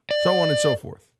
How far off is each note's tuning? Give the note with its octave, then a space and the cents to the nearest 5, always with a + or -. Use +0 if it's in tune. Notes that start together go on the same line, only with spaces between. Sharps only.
D5 +25